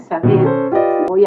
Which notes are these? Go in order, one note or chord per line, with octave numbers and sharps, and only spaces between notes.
B2 D#3 F#4
C#4 A4 C5
F4 G4 B4 D5 D#5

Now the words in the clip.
saber si voy